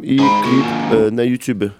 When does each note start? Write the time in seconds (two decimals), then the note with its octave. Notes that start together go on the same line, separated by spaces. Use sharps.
0.19 G#2 G#4 B5
0.45 A#2 F#4 G#4
0.61 D#2 G#2
0.90 D2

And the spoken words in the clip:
И клип э, на YouTube.